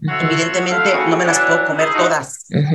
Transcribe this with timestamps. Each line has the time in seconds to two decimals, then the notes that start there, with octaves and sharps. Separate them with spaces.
0.09 F4 F#4 A4 C#5 E5 F#5
0.71 F2 D3 E5 F5
0.92 D#2 C#3 A3 F#4
1.24 E3 F#3 D4
1.77 D#4 E4 G#4 C5 D#5 E5
1.94 D4 D#4 F#4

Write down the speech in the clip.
evidentemente no me las puedo comer todas.